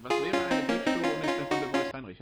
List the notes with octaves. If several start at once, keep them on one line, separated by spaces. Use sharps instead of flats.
F4 G#4
C#4 F4
C4 D#4
A#3 C#4
C4 D#4
C#4 F4
D#4
C#4 F4
D#4 F#4
C#4 F4